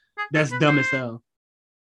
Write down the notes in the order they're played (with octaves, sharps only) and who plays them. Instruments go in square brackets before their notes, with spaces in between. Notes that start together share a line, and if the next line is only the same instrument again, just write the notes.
[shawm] G#4
A4
B4
C5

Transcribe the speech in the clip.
That's dumb as hell.